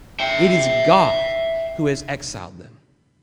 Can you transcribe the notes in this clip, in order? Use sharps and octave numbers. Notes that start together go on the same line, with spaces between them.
E5 G5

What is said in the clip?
it is God who has exiled them